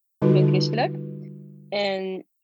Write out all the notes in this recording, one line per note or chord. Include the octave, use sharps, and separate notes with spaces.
D3 G3 D#4 F4 F#4 B4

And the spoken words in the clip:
ben christelijk. En